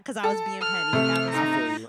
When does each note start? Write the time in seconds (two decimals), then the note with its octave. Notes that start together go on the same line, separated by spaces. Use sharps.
0.24 A4
0.61 F6
0.93 C3 A3
1.30 D#4 A#5